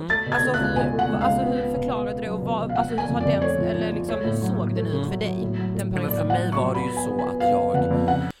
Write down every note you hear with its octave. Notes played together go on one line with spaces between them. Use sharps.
A3 A6
B2
G#6
A3
F#6
C#2
B2 G#5
A3
F#5
C#2
C#2 F5
B3
B3
B2
B3
B3
F#3
B2
B2
F5
F3 F#5
A3
G#5
F2
D5
F2
A3 C#5
F3
F3
F3
A3 C#5
A2
F#3
A2
A3
A3
F#3
F#3
A2
F#3
A2
F#3
A2 D5
A2
F#5
F#3
C#6
F#3
B3 B5
B3
G#5
B3
G#5
B3
B3 F5
B3
F2 F#5
F2
C#3 F#5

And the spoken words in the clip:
Mm, Alltså, mm. hur, alltså hur förklarade du det och vad, alltså hur har den, eller liksom hur såg den ut Mm. för dig? Den Ja, men perioden? för mig var det ju så att jag